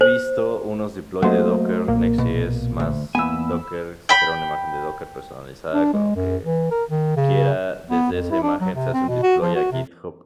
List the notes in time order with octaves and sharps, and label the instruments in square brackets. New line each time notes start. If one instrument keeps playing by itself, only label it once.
[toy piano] C5
[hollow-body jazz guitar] F#3 [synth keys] A3 C5 D#5 [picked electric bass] A#3
[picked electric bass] B1 A#2 [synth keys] A#3
[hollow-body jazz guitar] B2
D2
[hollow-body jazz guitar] E2 G#5 [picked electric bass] A#3 B3 [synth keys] B5 E6
[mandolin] G5 B5
[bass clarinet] D4
G#3
F#2
E3
A#4
D#3
C#3
B3
F2
E4
D4
F#3
C3
C4
B2
F#4
F3
F#4
C3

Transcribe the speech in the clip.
visto unos deploy de Docker, Next.js más Docker, se crea una imagen de Docker personalizada con lo que quiera. Desde esa imagen se hace un deploy a GitHub